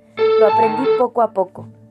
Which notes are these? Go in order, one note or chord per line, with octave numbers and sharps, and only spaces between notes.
A4
A5
D#3
A4